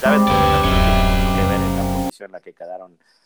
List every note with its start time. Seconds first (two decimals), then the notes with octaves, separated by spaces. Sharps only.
0.05 G3 G#3 C4 G4
0.28 F#1 D2 B4 D5
0.64 D1 F#2 C#4 D#5 E5
1.35 F1 A#3 C4